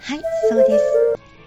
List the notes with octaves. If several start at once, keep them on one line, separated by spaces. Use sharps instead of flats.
E5
A4
C5
D5
A#4